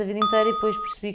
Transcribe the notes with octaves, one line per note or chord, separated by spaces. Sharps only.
D#6